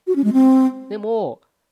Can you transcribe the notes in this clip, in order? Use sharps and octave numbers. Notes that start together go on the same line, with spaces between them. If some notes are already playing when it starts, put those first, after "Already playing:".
F#4
C#4
G#3
C4